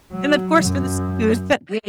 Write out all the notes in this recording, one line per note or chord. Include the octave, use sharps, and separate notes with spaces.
F#3
F#2